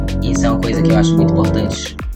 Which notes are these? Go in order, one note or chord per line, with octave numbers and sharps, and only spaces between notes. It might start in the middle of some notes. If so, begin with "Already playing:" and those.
Already playing: F#1
F#2
E3
F#1